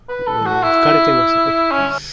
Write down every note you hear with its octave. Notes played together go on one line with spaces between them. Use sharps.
B4
A4
F#4
E4
C#4